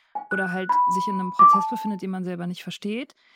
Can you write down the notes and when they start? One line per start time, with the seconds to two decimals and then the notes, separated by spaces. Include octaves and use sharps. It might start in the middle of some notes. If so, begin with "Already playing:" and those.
0.15 G#5
0.31 F#6
0.69 B5
1.39 D6
1.53 A5